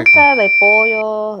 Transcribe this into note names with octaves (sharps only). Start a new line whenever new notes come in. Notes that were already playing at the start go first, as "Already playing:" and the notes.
D7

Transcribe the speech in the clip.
gusta de pollo.